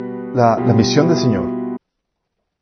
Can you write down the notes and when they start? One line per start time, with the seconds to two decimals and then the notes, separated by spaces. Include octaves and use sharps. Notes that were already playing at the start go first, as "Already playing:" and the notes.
Already playing: B2 G3 F#4 B4
0.57 B2 G3 F4 G4
0.98 E4 F#4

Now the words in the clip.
la, misión del Señor.